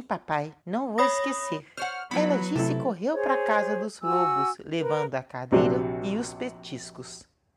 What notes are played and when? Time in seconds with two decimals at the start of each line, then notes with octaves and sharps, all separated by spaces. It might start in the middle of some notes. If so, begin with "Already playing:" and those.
0.98 C#5 B5 D#6 A#6
1.77 C5 C#5 F#5 F6
2.11 F#3 B3 E4 B4 B5
2.56 C3 A3 E4 A4
3.12 G#4 C5 C#5
4.02 F#4 G#5 E6
4.78 A#4 B4
5.52 A#1 C3 F#3 D4 F#4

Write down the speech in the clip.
papai, não vou esquecer. Ela disse e correu para a casa dos lobos, levando a cadeira e os petiscos.